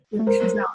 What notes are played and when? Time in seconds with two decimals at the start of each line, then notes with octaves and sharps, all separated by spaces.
0.19 A3
0.27 G#3 A#4 C5
0.43 F#3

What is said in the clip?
对，是这样。